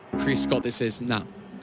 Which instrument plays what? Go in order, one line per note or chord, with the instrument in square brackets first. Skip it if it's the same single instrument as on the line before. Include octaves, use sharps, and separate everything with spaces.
[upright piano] C#2 C#3